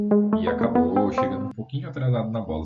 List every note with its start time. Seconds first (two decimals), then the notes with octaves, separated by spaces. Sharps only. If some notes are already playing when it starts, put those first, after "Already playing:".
Already playing: G#3
0.11 G#3
0.33 A3
0.47 B3
0.61 A#3
0.75 B3
0.96 C4
1.18 C4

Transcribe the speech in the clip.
e acabou chegando um pouquinho atrasado na bola.